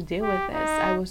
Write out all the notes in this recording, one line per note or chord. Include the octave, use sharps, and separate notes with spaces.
G4
D#4